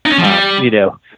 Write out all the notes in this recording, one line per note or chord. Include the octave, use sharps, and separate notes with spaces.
D#4
C#4
F3
G3